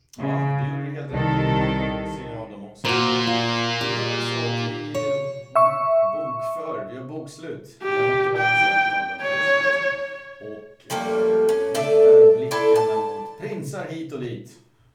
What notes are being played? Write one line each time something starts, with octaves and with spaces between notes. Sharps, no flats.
C#3
C2 D#3 A4
A#2 F#4 C5
F4
G4
C#5
E5 C#6
G4
G5
C#5
F3 G3 A3 A#3
C#4
A3 D5 E5
E4 A4 C5 D5
A5